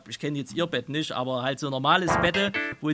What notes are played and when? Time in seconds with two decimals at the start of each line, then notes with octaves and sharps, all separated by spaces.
2.08 D2 G2 B2 E3 F3 A#3
2.34 G#4 C5 E5 A#5
2.54 D4 E4 A4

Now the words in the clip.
ich kenne jetzt ihr Bett nicht, aber halt so normales Bette, wo